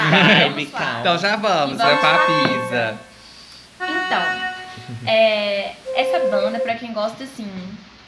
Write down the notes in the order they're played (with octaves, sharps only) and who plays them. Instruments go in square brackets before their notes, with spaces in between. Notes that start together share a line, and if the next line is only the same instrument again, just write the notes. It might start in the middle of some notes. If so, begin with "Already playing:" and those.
[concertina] C5 A5 C#6
[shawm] F#4
[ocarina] C5